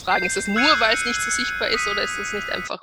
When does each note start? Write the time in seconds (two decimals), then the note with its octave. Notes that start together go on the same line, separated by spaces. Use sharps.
0.11 G6 C7
0.56 E6 F#6 G#6 C#7 D#7
1.74 D#6 B6 D#7